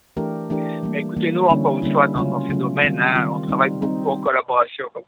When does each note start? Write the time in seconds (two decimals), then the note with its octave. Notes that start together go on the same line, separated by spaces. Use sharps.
0.17 E3 A3 D4 G4 A#4
0.50 E3 A3 D4 G4 A#4
0.83 E3 G3 A#3
1.16 E3 G3 A#3
1.49 D3 G3 A#3 C#4 E4
1.82 D3 G3 A#3 C#4 E4
2.15 C#3 F#3 A3 C#4 F4
2.49 C#3 F#3 A3 C#4 F4
2.82 D#3 G3 C4 F4
3.15 D#3 G3 C4 F4
3.48 G3 C4 D#4
3.82 G3 C4 D#4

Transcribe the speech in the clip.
Écoutez, nous, encore une fois, dans, ces domaines, hein, on travaille beaucoup en collaboration, comme